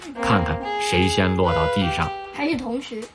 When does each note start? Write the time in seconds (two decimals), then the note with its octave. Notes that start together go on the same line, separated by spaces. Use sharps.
0.16 A#3 C4
0.62 G#4
1.44 B4 F5
1.83 G4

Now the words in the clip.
看看谁先落到地上。还是同时。